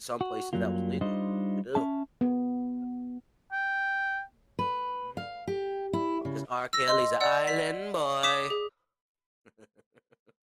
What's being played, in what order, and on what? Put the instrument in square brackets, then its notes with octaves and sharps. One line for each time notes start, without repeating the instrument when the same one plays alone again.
[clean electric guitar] F#4
F#2 F#3 G3 A#3 F4
G3 D4 D#4 F4 C5 D#5
C#4 E5 A5
[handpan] B3
[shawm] G5
[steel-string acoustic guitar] B4
F5
G4
E4
C#3
[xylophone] E6 A#6
D#5 C6
D5 F#5 E6
B6
D6 D#6 B6 E7
G#4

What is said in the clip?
some places that was legal to do. Because R. Kelly's an island boy.